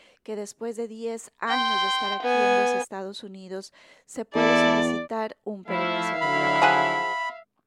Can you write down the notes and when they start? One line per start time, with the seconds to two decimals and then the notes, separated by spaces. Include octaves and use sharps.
1.48 G5 C6
2.22 B3 G#5
4.35 E2 E4 A4 D5
5.68 F3 A3 E4 E5 F5
6.21 D3 F#3 E4 B5
6.62 F3 G#4 F#5